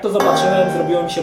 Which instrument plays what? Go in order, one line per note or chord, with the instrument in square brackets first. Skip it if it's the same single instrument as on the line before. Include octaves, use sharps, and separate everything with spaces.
[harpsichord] D#2 D6 [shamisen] C#4 [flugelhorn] G5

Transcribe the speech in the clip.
to zobaczyłem, zrobiło mi się